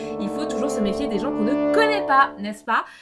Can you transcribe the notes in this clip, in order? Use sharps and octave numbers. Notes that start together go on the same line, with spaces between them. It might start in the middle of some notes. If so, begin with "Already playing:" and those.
Already playing: D#2 D3 A3
D#4
C4
D2 D3 A3 D4